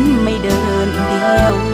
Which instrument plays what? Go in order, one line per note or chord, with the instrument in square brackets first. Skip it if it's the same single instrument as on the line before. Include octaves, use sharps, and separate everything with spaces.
[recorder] E4 [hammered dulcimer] G4 C#6
[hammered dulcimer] D5 E5 G5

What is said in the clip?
ไม่เดินเดียว